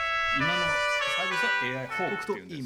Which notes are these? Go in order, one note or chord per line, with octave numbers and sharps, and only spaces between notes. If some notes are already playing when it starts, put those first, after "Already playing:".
Already playing: C#5 E5
B4 D5
A4 C#5
G4 B4
F#4 A4